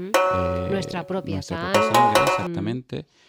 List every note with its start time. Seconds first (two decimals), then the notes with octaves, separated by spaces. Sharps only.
0.14 F#3
1.74 F#3
1.94 G#3
2.15 F#3
2.27 F#3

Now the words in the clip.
eh, Nuestra propia nuestra propia sangre. sangre, exactamente.